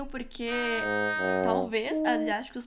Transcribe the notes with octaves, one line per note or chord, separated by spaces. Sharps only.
D#4
G#2
F#2
D#4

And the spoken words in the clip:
o porquê talvez asiáticos